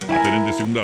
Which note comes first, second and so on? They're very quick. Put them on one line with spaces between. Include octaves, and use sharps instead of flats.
E4 G#5 A#4